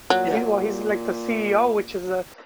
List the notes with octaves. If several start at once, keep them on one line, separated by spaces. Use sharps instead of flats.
A#2 F#3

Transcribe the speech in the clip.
Yeah. He, well, he's like the CEO, which is a